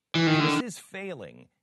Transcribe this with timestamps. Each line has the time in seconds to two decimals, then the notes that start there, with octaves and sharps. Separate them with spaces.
0.15 E3
0.27 D#3
0.40 D3